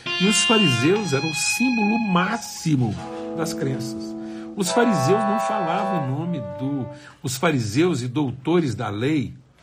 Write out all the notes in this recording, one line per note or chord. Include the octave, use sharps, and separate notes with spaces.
F4
G#5
A2 E3 B3
B4 C#5 E5 G5 A5
D4